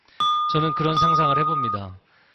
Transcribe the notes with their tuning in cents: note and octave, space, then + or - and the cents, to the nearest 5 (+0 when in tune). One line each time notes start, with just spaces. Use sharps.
D#6 -40
D#6 -15